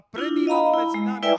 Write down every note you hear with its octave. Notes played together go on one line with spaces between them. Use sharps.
D4 E4 F4
D#5 F5 A#5 B5
E4
G#3
E4 B4 D5 E5 G5 G#5